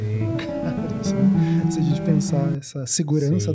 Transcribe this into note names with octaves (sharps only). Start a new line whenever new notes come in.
E4
D4
C#4
B3
A3
A3
G3
F#3
E3
F#3
G3
F#3
E3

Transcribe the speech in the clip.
Era bancário, assim. Se a gente pensar essa segurança, Sim.